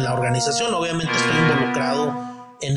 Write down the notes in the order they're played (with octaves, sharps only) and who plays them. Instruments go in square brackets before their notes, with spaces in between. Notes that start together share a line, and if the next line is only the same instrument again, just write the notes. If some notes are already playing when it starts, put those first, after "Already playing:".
Already playing: [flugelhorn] A#3
[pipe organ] B2 A#3 F4 A#4 [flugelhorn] B3